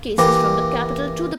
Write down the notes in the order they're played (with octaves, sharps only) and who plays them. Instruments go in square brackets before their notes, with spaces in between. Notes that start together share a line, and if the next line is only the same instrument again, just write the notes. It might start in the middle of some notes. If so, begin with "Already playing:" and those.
[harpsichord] E3 A#3 E4 G4